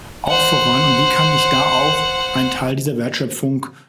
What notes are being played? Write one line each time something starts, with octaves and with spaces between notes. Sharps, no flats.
C5 F#5